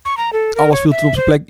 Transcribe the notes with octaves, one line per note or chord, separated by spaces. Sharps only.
C#6
A#5
A4
A#4
C#5
E5
C5